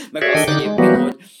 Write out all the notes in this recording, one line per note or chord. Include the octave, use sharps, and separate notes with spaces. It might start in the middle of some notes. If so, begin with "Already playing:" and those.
F#4 G#4 C#5 D5 E5
D#3 D4 A4 D#5 G5 G#6
D3 D#4 D6 F#6 G6 A6
G#3
E3 F#3 G3 A#3 B3 F#4
B3